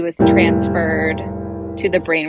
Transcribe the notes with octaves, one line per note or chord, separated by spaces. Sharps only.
F1 A2 G3 A#3 E4 G5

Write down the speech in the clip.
was transferred to the brain